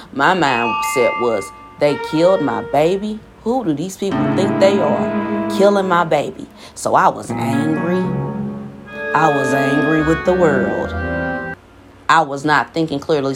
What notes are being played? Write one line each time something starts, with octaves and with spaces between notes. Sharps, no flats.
F7
A5
D6
C7
A#4
A2 C#3 G#3 A#3 D4 E4
A#2
C#4
F#3
C#2
A3 D4 G#4
C4
C#2 F#4
F#2 A#2 E3 G3 G4
E2 F5
G3 C4 G4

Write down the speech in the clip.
My mindset was, they killed my baby. Who do these people think they are? Killing my baby. So I was angry. I was angry with the world. I was not thinking clearly.